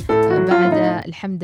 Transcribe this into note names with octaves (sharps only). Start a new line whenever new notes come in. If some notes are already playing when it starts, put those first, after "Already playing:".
A2 A4
F#4
F#3
F4
A2
D#4